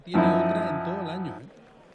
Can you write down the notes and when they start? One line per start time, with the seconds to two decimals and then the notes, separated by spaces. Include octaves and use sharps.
0.14 F#2 F3 D#4 E4